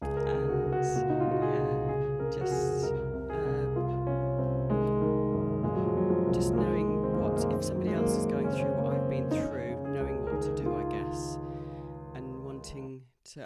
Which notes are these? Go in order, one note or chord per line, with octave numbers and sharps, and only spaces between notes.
C#2 G#4
A#4
G#4
C3
F#4
C#2
F#4
A#2 F#4
D#4
F4
A#2 F#4
G#4
C2
C#3 G#4
C#3 A#4
F#4
F2 G#4
C2 A#4
C3
G#4
C2
C2 F4
C3 C#4
C2 C4
D#3 G#3
D#3
F#2
A#2 G#3
F#3
F3
A#2 F#3
F3
C2
A#3
D#3 G#3
D#3
C4
F#2 A#3
G#3
A#3
D#3 C4
F#3
D#3
G#3
A#3
F#2
C#3 C#4
C4
C#4
C#3 A#3
C4
F2
D#4
C#3 C#4
C#3
G#4
C#2
A#4
D#3 G#4
D#3 F4